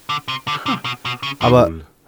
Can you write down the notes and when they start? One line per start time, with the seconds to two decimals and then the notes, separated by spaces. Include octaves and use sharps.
0.09 D3
0.28 C3
0.48 D3
0.66 C3
0.85 B2
1.05 B2
1.23 C#3
1.42 C3